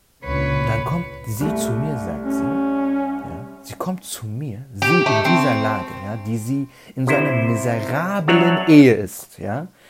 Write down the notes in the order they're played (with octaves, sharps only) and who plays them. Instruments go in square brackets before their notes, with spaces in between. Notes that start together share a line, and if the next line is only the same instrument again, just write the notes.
[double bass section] C#2 A#2 D3 [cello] B4 C#5
[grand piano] C2 A3
[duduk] C#4
[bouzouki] G4
A3
C4
[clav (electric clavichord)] C3 E4 C5
F#3 D4 C#5 E5 F#5 A#5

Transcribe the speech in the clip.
dann kommt sie zu mir, sagt sie, ja, sie kommt zu mir, sie in dieser Lage, ja, die sie in so einer miserablen Ehe ist, ja,